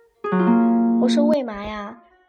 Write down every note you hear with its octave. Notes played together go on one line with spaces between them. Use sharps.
G#4
F#3
F4
A#3